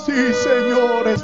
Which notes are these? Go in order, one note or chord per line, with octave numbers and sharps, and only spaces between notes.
B4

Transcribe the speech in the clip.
Sí, Señor, es